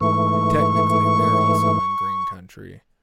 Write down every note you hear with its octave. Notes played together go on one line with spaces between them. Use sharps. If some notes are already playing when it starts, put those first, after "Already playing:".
G#2 E3 A3 C#6